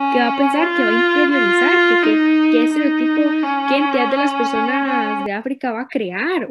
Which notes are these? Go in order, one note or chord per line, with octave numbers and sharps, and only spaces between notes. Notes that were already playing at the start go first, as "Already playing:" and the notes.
Already playing: C#4
F4
F4
D#4
D#4
C#4
C#4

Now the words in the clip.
¿Qué va a pensar? ¿Qué va a interiorizar? ¿Qué, qué, qué estereotipo, qué entidad de las personas de África va a crear?